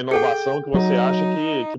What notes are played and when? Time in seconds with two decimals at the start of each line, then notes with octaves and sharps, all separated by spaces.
0.11 G#4 A4 F#5 G5
0.74 F#3 D#4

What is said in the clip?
inovação que você acha que, que